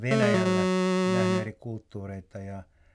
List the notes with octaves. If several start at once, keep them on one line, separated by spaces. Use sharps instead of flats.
A3
G#3
F#3
F#3